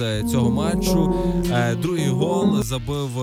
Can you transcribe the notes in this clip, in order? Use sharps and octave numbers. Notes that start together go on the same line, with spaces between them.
A#3
G#3
F#3
F#3
F3
F#3
G3
G#3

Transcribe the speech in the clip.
е, цього матчу. Е, Другий гол забив.